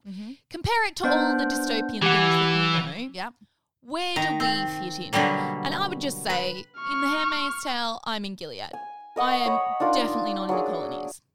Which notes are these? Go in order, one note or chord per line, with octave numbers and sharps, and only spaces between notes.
B3 D4 C5
E3 G4 F#5
D#3 A#5
C4
B2 D3 F#3 G3 A#3
B4
C#6 F6
G#5
A#4 D#5 F#5 C#6
C#5 D#5 B5
D4 D#4 F4 A#4
F#3 D4 G#4 A#4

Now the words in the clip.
Mm-hmm. Compare it to all the dystopian things that you know. Yep. Where do we fit in? And I would just say, in The Handmaid's Tale, I'm in Gilead. I am definitely not in the colonies.